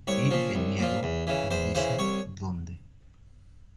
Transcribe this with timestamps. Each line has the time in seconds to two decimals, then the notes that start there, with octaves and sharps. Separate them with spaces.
0.07 C2 C#5
0.31 A#2 F3
0.55 C2
0.79 A#2 F3
1.03 E2
1.27 C#3 E3
1.50 E2 C5
1.75 C#3 E3 C5
1.99 C2 C#5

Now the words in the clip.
y el miedo me dice dónde.